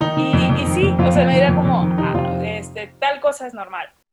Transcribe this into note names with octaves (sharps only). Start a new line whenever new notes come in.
D#3 D#4
D#3
F2
F2
D#3
F2
F2 F4
F2
D#3
F2
F2
D#3
C3 D#4
F2 F4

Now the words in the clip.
Y, y sí, o sea, me dirá como, ah, este, tal cosa es normal.